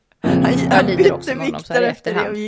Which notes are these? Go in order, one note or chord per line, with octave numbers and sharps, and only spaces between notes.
A#1 F2 C#3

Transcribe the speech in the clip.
Mm. Han- jag lider också med honom så här i efterhand.